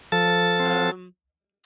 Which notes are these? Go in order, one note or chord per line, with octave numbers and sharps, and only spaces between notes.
F3 A4 A5
C4